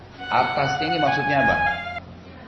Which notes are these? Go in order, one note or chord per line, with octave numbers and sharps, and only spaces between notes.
F#5
F#5
G#5
G#5
F5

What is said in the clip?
Atasnya ini maksudnya apa?